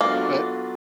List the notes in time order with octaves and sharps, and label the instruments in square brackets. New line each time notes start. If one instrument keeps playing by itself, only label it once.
[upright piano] F#3 B3 D4 F4 A4 [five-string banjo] A#3